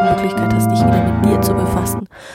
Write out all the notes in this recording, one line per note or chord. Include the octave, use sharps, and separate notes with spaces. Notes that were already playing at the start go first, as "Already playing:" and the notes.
Already playing: G3 F5
A2
E2
G3